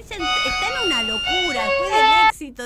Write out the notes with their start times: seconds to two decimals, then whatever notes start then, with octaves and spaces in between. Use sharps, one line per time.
0.21 F#5 D#6
0.70 F6
1.25 F#5
1.59 C#5
1.91 A4